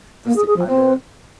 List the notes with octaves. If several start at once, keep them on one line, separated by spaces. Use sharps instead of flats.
A#3
G#4
G#4
F3
C4